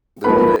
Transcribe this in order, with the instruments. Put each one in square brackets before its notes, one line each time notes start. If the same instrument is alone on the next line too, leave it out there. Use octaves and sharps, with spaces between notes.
[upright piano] G#2 F3 A#3 B4 B5